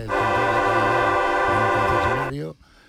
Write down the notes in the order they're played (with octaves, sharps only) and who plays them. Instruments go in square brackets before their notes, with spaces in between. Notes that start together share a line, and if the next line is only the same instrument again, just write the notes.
[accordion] D4 F4 G4 B4 C5